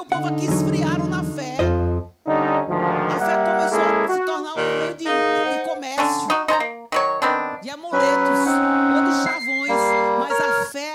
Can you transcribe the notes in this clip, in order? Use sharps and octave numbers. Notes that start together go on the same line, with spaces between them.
D3 D#4 F#5
E2 F#3
F2 F4 C5 D#5
D3 G3 C#4 D#4
D2 G#2 D#3 F3
G3 A#3 E5 F#5
G#3 A#3 C#4 E4 G#4 A4
F#4
D#2 A#2 D#3
D#4 G#4 A#4 F5
C5 F#5
D3 C#4 D4
D#4 F#4
D#4 C5 A5 A#5
A#3
D#3 F#3 C#5
D#3 B3 C4 D4
F#3 C#4 B4
C4 D#4 F#5
C7
G3 A#3
A#4 C#5 F6